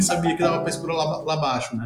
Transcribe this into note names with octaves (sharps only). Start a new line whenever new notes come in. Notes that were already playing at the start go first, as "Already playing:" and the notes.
Already playing: E2 E3 G#3
F5 G5
F#5 G#5
C#3 E3 G3 E5 F#5